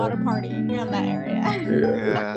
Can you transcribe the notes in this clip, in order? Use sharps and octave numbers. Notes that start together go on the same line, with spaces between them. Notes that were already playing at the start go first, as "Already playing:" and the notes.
Already playing: B2 G5
F#3 A3 C4
B2 F#5
A3 D4
A2 B4
G3 B3 D4 F#5
D3 F#5
F#3 A3 C4
B2 E5
A3 D4
A2 G5